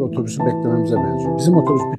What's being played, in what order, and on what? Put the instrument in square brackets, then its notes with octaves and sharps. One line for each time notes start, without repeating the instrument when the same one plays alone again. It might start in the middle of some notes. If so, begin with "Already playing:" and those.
Already playing: [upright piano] E3
A2
E3 A5
E3
C3 A5
E3 G#5
C3 A5
C6
A5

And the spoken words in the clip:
otobüsü beklememize benziyor. Bizim otobüs bir